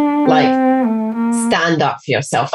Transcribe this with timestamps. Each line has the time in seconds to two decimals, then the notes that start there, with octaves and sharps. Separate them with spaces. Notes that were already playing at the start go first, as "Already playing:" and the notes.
Already playing: D4
0.25 C4
0.85 A3
1.15 A#3